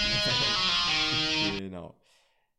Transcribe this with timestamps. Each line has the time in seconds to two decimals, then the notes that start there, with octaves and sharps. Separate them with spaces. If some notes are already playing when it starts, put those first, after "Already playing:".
Already playing: G#3
0.30 B3
0.43 G#3
0.56 F#3
0.69 F3
0.88 D#3